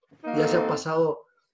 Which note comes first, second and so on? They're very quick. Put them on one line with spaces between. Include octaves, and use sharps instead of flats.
D#4 A#3 F#4 A4 C4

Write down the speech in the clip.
ya se ha pasado